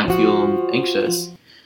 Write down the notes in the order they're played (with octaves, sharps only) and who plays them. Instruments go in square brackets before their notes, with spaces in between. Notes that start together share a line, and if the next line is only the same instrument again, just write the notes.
[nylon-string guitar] F3 F#4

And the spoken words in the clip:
I don't feel anxious.